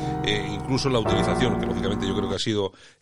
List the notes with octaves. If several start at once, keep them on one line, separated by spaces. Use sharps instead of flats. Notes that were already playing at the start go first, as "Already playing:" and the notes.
Already playing: C#2 C3 D#3 G3 F#5
A#1 A#2 F#3 E5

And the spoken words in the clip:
Eh, incluso la utilización, que lógicamente yo creo que ha sido